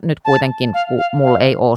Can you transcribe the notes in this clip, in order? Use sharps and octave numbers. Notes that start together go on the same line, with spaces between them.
A5
F5
F5
F5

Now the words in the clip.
nyt kuitenkin, kun mulla ei ole